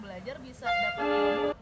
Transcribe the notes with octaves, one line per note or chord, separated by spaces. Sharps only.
F5
D4 G#4 F5 A5